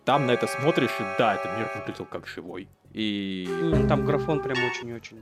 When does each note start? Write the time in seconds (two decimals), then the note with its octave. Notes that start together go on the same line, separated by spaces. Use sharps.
0.12 G4 C#5 E5 G5 G#5
3.47 G4
3.72 B1 C3 G#3 G4
4.55 F#4 A5 A#5 C#6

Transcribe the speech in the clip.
Там на это смотришь, и да, это мир выглядел как живой. И... Не, ну, там графон прям очень-очень,